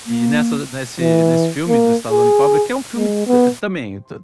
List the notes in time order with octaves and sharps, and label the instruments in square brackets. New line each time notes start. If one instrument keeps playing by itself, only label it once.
[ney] A#3
[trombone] E3
A#3
G#4
G#3
B3